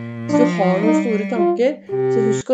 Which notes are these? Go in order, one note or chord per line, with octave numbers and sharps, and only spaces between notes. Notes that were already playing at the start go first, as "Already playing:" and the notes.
Already playing: A#2
F3 D4
G3 D#4
F4
C3 G4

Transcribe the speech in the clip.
hvis du har noen store tanker, så husk